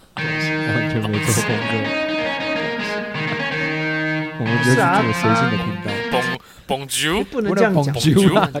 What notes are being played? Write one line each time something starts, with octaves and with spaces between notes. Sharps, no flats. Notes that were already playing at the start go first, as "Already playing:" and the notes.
D#3
D#3
F3
G#3
A#3
C#4
D#4
D#4
A#3
C#4
D#4
A#3
G#3
D#3
A#3
C#4
D#3
C#3
F3
A#3
F3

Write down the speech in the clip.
不好意思， 完全没做功课，不好意思。我们就是这么随性的频道。蹦蹦猪不能这样讲，蹦猪啊！